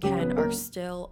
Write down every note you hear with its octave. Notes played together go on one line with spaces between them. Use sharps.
C#2 C#3 F#3 G4
B3 B4
A#3 A#4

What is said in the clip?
Ken are still